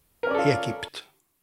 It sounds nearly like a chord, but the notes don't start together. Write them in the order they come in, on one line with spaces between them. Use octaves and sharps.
A#4 C#4 D5 A4 F4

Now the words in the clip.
hergibt.